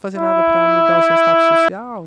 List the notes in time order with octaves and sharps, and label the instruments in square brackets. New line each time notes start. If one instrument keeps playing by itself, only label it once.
[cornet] E4